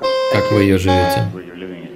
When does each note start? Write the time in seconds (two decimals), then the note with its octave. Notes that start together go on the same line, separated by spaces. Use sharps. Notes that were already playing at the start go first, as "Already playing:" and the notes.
0.03 C5
0.88 C#4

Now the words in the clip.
как вы ее живете.